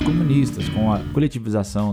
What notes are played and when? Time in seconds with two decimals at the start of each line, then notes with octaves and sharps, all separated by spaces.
0.01 D1 A#1 D#2 D4
0.59 B1 F2 D3 F3
0.95 F1 D2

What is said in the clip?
comunistas, com a coletivização